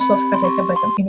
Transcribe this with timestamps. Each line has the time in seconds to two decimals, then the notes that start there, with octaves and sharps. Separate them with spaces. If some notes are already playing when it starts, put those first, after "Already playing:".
Already playing: C4 B5
0.14 G4
0.34 C6
0.44 G4 C#6
0.76 G4 C6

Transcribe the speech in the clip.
слов сказать об этом, или